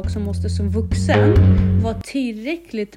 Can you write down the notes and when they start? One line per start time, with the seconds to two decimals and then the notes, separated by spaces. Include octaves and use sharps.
0.04 F2
0.91 F#2
1.14 G#2
1.36 F#2
1.58 F#2